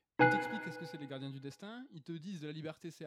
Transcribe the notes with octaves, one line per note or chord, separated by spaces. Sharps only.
D#4 B4 G#5 F#6 C7